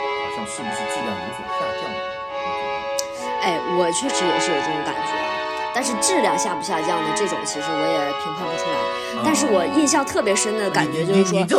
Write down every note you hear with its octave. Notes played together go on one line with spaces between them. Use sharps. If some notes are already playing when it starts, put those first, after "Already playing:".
Already playing: E4 G#4 C#5 E5
E4 G#4 C#5 F#5 A5
F#4 A4 C#5 F#5
E4 G#4 C#5
B3 F#4 A4
E4 G#4 C#5 F#5 A5
D#4 F#4 A4 D#5 A5
C#4 E4 A4
A3 E4 G#4 D#5 A5
G#4 C#5 F#5
B3 F#4 C#5 E5
C#4 F#4 A4
B3 F#4 B4 E5
F#4 E5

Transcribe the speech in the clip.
好像是不是质量有所下降了？你觉得？哎，我确实也是有这种感觉啊，但是质量下不下降呢？这种其实我也评判不出来。但是我印象特别深的感觉就是说，